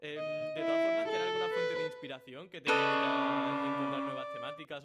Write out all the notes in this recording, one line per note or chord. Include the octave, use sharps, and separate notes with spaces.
D#5
E4
A4
B4
C#3 A4 B4 D5 D#5